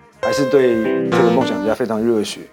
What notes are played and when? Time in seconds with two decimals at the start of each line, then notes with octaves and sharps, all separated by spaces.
0.23 C5
0.85 C3 E3 G3
1.12 A#2 F3 B3 A#4
1.41 D4